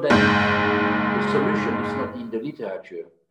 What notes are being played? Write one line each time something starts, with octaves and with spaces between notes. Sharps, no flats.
F#1 G#2 G6